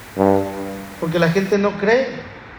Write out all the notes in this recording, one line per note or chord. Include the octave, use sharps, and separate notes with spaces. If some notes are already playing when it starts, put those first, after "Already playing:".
G2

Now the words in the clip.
Porque la gente no cree,